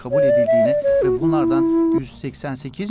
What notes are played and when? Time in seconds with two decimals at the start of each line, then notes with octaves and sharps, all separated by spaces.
0.12 C#5
0.29 D5
0.47 E5
0.66 D5
0.83 C#5
1.02 F#4
1.20 E4